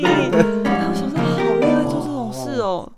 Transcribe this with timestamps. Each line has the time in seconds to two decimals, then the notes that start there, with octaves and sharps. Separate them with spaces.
0.05 C#3 G3 D#4 F4 A4 A#5
0.33 G#3 A3 A#4
0.65 F2 G#2 G3 C#4
1.16 C#3 F3 A#3 D#4
1.36 E2 G4 A#4
1.62 A2 D3 B3 D5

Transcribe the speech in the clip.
对对对对，对我小时候好热爱做这种事哦。